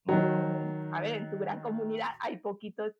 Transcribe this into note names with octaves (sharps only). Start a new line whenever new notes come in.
D#3 F#3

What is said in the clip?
Mm, a ver, en tu gran comunidad hay poquitos